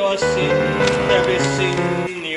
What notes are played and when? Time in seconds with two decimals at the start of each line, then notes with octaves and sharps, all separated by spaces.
0.22 D#2 B4
0.41 D3
0.50 C5
0.60 D#2
0.80 C2 B4
1.00 C2
1.09 B4
1.19 C2
1.39 C#3
1.58 C#3
1.77 F3